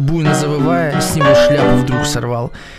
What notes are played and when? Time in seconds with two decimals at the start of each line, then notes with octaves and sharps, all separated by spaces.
0.25 D#3 F#3
0.59 C3
0.92 D#3 F#3
1.21 C#5
1.25 E2 D5
1.58 B2 G3 B3 D4
1.91 D3